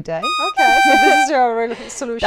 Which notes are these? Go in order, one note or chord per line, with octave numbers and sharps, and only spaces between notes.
D#6
G5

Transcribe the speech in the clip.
day. Okay, so this is your real solution.